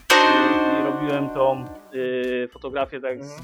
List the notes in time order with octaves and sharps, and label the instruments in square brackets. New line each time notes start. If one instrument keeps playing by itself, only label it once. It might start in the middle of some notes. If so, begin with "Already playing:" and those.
[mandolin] D4 D#4 F#4 C5